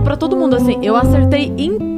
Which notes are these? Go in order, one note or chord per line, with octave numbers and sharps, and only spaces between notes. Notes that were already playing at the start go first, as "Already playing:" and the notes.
C4
B3
C4
A3